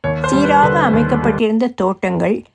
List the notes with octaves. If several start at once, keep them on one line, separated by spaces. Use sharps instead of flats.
D#2 C#5
C5
G3
B4
D3 B4
D#2
G3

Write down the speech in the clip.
சீராக அமைக்கப்பட்டிருந்த தோட்டங்கள்